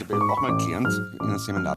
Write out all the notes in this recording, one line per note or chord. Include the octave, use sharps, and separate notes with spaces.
G#2 G#3 D6
C#6
B5
C#6
A1 D6
G#2 F#3 F6
A1 D6
F#3 F6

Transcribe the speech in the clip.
hab ich auch mal gelernt in einem Seminar